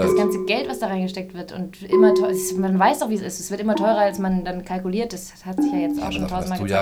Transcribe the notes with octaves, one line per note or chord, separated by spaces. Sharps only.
F#4
G#4
F#4
E4
D4